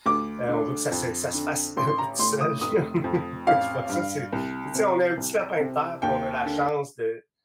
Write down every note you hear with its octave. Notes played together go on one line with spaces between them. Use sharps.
D2 D6
D3
F2
D3
A1 C6
C6
A#5
A2 C6
D#6
F1 D#6
F2
A1 F5
G2
C2
C3
C2
C3
D#2 G5
D3